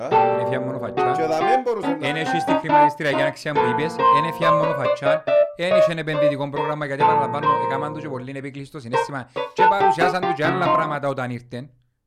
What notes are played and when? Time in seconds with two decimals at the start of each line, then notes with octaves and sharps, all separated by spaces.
0.11 B2 G3 A#3 G4 A4
0.97 F#4 G#4
1.41 F4 G4
1.83 B3 C#4
2.05 B3
2.26 C4
2.47 C#4 D#4
2.69 D4 E4
3.13 D#4 F4
3.55 A2 F3 A#3 A4 B4
3.99 A#4 C5
4.42 C5 D5
4.63 B4 C#5
4.84 C5 D5
5.06 C#5 D#5
5.27 D5 E5
5.71 C#5 D#5
6.13 C5 D5
6.56 A#4 C5
7.00 A#2 F3 G#3 A4 B4
7.43 A#4 C5
8.93 A#4 C5
9.36 B4 C#5
9.58 A4 B4
9.80 G4 A4
10.01 F#4 G#4
10.23 F4 G4
10.44 C#3 F3 A3 E4 F#4
10.65 D#4 F4